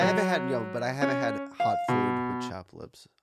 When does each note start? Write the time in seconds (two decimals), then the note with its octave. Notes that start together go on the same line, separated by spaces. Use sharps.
0.01 F#3
1.02 C#4
1.60 F5
1.88 B2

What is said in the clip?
I haven't had yo, but I haven't had hot food with chapped lips.